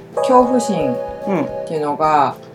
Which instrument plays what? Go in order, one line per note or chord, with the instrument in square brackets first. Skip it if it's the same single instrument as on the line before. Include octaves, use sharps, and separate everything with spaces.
[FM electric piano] B4 C#5 D#5 G#5